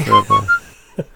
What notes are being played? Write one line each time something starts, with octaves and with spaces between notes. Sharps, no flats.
C6
C#6
F6